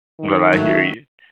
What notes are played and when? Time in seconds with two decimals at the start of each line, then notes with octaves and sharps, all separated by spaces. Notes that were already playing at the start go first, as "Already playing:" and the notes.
0.20 D#3
0.53 F#3 A3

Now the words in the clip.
Well, I hear you.